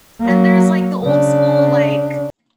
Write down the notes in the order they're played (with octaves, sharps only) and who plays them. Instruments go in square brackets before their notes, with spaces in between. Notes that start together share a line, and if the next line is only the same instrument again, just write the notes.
[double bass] F#3 A#3
C#3 D4